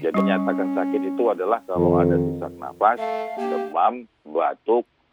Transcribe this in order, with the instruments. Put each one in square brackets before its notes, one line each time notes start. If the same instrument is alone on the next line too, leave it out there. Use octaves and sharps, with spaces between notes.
[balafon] G3 C#6 [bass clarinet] C#4
[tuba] F2 [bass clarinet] D#3
[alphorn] A3 [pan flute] F5
[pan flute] A#3 [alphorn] G4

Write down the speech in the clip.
Jadi menyatakan sakit itu adalah kalau ada sesak nafas, demam, batuk,